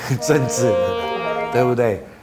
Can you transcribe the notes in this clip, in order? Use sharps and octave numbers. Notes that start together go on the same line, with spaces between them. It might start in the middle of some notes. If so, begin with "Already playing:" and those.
A#3 D#5
A#4
C5
A#4
G4
G#4
D#5
F5
F5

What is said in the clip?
政治的了，对不对？